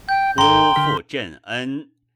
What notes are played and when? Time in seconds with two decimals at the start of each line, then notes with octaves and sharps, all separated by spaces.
0.09 G5 G6
0.38 G#1 A4 G5 A#5 C6 G7
0.76 D3 A#4 B6